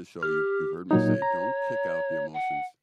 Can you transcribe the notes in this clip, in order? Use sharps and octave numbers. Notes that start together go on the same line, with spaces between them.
G4 F6
A#2 F#3 D#4 C#5
A#5
F#5